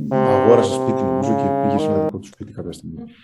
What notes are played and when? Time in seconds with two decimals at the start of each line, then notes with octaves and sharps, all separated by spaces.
0.12 C3
0.68 C3
1.23 C#3
1.78 D#3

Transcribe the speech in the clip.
αγόρασε σπίτι, νομίζω, και πήγε σε ένα δικό του σπίτι κάποια στιγμή.